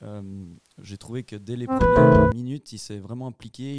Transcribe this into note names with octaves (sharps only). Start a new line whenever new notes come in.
C4
E3 A#3 B4
C3 D#3 A3 C5
B1 F#2